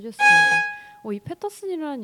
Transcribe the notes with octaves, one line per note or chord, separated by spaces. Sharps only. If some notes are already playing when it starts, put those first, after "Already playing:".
G#5